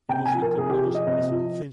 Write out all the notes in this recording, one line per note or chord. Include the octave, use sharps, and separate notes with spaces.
C3 G5
G#5
F3
A#4
C3 G#4
G4
F3
D#5
C3 D#5
F3